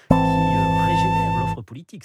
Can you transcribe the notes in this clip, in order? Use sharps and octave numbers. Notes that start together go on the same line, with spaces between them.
G#1 E3 C4 A5